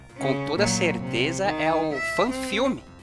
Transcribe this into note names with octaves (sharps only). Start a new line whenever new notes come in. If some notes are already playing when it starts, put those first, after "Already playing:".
C#3 C#4
A#2 F#3
C3
D#3
E5
C4